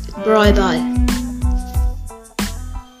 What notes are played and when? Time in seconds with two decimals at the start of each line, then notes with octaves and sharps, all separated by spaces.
0.18 G3
0.47 B3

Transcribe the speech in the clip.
Brawl Ball.